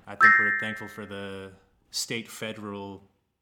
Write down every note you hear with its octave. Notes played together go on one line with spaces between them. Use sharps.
E6 G6 A6 A#6 C7